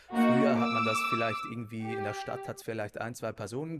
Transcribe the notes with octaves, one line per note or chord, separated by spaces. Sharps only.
A#3 D#4 F#4
D6 E6
G4